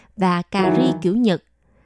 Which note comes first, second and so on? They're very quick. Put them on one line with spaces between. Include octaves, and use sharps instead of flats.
F#3 E3 D#3